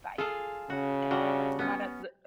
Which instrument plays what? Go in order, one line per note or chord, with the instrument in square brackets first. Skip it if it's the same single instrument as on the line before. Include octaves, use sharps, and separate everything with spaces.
[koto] F4 A4 F5 [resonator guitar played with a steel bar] G#4
[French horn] C#3 [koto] F#4
[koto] G3 [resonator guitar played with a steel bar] D4 F#4
[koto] B3 C#4